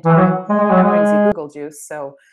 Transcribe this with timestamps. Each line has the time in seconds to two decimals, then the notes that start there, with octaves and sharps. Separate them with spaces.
0.05 E3
0.16 F#3
0.49 G#3
0.59 G#3
0.71 F#3
0.82 G#3